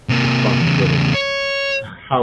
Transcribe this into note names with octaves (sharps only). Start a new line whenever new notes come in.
C3 A#3
E2 C#3
C#5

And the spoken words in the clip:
responsibility. How